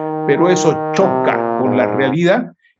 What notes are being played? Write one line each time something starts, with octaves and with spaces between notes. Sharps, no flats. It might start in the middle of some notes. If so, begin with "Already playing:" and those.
Already playing: D#3
D#3
C3
A#2
G#2